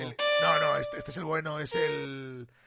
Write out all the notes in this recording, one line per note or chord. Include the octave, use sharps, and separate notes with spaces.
D5
A#4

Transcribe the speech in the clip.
el- no, no, este, este es el bueno, es el...